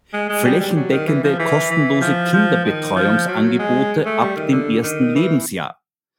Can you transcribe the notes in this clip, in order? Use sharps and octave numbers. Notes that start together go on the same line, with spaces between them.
G#3
G#3
G3
G3
F#3
D#3
E3
F3
E3
E3
F3
F3
D#3
F3
F#3
G#3
A3
G3
D#3
D3
D#3
E3